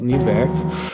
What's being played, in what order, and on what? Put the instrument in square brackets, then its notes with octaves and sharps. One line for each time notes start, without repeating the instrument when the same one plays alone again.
[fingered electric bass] D#2 E3 [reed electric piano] F#3 G5 A#5